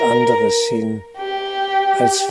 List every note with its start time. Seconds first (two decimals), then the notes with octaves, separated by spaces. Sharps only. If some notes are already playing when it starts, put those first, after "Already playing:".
Already playing: A#4
1.17 G4